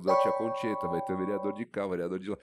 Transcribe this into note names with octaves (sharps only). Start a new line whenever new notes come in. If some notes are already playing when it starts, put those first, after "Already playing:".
C#5 D5 G5 B5 C#6